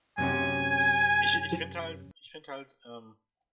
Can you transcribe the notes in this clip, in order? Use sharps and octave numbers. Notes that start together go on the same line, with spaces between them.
F#2 C3 C#4 G#5